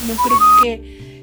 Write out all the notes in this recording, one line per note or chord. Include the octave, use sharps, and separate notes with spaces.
B5
C#6
D#6